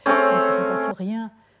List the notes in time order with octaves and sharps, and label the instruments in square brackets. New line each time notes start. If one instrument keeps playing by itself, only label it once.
[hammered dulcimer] A3 C4 C#4